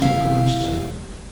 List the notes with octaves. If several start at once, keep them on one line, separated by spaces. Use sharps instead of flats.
E4 G4 F5